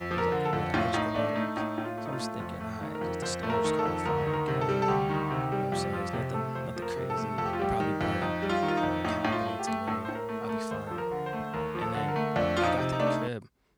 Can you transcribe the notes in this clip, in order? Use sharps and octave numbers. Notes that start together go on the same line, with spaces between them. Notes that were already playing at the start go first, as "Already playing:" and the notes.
Already playing: F2
F3
A#4
D3
A4
F2
A2 F4
A2 D#4
A3 D4
A3 D#4
A2 D#4
A2
F4
A3
D#4
F4
A3
F2 F4
A3
D#3
A#4
F2
F2 C5
A3
A#4
D#3
A4
F2
D2 A#4
D#3
A#4
C3
A4
G3
A4
D2 G4
D#3
C3
G3
F2 G4
F3 F4
C3 G4
A3 A4
F2 C5
F3
A#4
C3
A4
A3
F2 A4
G4
F4
G3 G4
D#3
F2
F2 D#4
G3
F4
D#3
F4
D#4
F2
A2 D#4
A2
F4
A3
G4
A3
A2 A4
A2 C5
A#4
A3
A#4
A3
D#2 C5
F3 A4
A#4
D3
C5
A3
D#2 A#4
F3
A4
D3
A#4
A3
F2 D4
F3 F4
D#4
C3
D#4
A3 D4
D#4